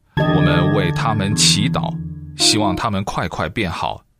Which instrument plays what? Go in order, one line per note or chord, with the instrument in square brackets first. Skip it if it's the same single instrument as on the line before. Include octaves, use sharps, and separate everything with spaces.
[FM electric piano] E2 A5 G#6 [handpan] D3 G4 D#5
[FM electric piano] E2
D#4 F4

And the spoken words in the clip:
我们为他们祈祷，希望他们快快变好，